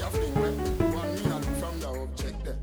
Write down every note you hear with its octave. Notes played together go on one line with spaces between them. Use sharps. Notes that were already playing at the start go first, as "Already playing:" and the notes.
Already playing: F#2
A4
D3 A3 D4 G#4
F#4
F#2 E4
D4
D3 A3 C#4 D4
C#4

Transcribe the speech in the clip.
a fling where One me a look from the object there.